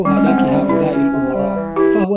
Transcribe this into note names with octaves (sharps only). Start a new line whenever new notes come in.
G3 C#4
G#3
C3 C4
C4
G3 C#4
E3 E4
C#4
C3
G3
E3
E4 G4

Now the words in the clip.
هلاك هؤلاء الأمراء فهو